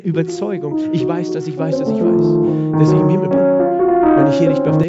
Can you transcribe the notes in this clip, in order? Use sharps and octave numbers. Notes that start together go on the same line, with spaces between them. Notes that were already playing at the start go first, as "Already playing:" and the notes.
F#4
F4
D#4
F#4
F#4
C#4
C4
A3
F3
D#3
D#3
D#3
F#3
C#4
F4
F#4
F4
D#4
C#4
C4
D#3